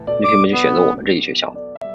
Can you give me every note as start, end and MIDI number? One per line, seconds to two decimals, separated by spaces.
0.24 0.43 86
0.53 0.93 59